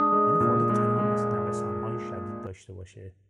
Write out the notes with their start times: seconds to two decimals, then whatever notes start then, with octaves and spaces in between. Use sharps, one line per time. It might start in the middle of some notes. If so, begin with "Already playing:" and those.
Already playing: G#3 D4 D#6
0.12 G#3
0.40 A#2
0.69 G#3
0.99 G#3